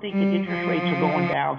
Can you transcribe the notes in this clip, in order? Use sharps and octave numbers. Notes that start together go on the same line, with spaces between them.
G3
F3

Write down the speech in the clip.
thinking interest rates are going down,